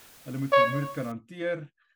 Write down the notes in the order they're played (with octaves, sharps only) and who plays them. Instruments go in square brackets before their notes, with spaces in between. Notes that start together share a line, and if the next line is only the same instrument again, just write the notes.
[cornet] C#5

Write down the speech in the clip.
Hulle moet moet dit kan hanteer.